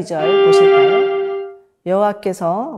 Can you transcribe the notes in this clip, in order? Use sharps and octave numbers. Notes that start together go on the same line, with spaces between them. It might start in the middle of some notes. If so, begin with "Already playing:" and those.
G4 F5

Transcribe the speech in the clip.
2절 보실까요? 여호와께서